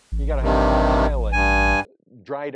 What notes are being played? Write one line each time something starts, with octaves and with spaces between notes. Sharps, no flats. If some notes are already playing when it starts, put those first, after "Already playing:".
A1
G2 C3 D#3
G2 G#5